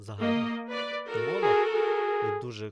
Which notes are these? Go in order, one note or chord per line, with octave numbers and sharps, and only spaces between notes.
A#3 D#5
B4 D5
F#4 A4 A#4
G#4
G#4